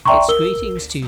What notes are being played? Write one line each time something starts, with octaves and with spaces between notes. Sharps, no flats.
D5 E5 G5 A#5 C6 C#6
A#4 E6 G7